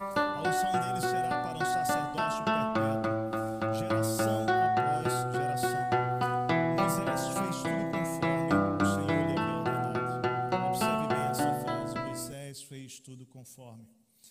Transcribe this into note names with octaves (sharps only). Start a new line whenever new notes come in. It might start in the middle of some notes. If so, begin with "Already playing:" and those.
Already playing: G3
D4
F#4
B2
F#4
D4
F#4
D4
A3
A3
A2
A2
A2
A2
A2
A2
F#4
B2
B2
F#4
F#4
B2
B3
E3
G3
C3
G3
E3
E3
E3
G2
G2
E3
A3
B2
B2
B2
F#3
A3
B2
D3
E4
E4